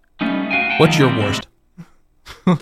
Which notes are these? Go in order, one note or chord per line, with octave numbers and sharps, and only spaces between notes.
G3 A3 B3 C#4 D#4
F#4 F5 G5 G#5
F#5 G5 A5
D#3 F3 G3 A3 B3 D#4
G3 B3 C4
A2 C3 G#3 C4 D4 E4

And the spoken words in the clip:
What's your worst?